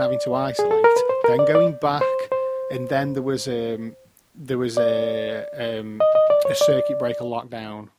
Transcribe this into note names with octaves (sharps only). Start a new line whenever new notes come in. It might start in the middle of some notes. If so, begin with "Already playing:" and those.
Already playing: D5
G#4
A4
A#4
B4
C5
A#4
D5
D5
C5
C5
D5
D#5
D#5
D5
C#5
D5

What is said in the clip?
having to isolate, then going back, and then there was um, there was a um, a circuit breaker lockdown